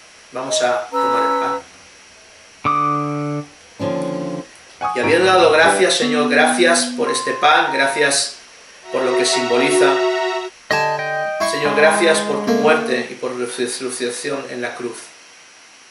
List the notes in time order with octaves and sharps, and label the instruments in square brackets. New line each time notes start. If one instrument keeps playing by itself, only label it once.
[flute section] D#5
C#4 B4 A#5 E6
[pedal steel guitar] D3 D6 D#6
[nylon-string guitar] D#2 D3 F3 C#4 D4
[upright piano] F#5 G#5 C#6 D#6
D#1 A2 A#5 D7
G3 D4 G4 B4
[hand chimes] B3
C6
A#5
A#5
[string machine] F#4 E5 A#5
[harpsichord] D3 G4 G#5 [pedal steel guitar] D#5 A5
[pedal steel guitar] D#5 G5
[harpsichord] E4 C6 C#6
[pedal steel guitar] G#3
[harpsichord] A3 A#3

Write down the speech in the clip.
Vamos a tomar el pan. Y habiendo dado gracias, Señor, gracias por este pan, gracias por lo que simboliza. Señor, gracias por tu muerte y por tu resurrección en la cruz.